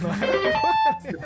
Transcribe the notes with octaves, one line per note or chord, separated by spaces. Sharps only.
C5
G4
D#5
A5